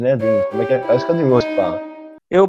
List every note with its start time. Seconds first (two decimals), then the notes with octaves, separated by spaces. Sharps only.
0.21 C#5
0.53 G4
0.84 E4
1.32 D#4